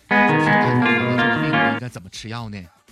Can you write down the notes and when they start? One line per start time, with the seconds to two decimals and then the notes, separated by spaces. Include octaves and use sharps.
0.11 G#3 B3
0.29 D#3
0.46 G#3 B3
0.64 B2
0.82 A#3 F4
1.01 B2
1.18 A#3 F4
1.36 D#3
1.53 A#3 C#4 F4